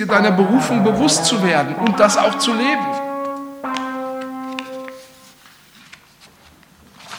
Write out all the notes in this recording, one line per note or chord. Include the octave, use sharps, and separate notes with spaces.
G#3
F#3
E3
D#3
C#3
C#3
D#3
E3
F#3
C4
C#4
C#4
C#4
C4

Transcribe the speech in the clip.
dir deiner Berufung bewusst zu werden und das auch zu leben. Ich